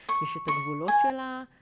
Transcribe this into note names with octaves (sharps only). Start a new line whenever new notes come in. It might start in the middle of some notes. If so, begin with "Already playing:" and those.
C#6
C#6
G#5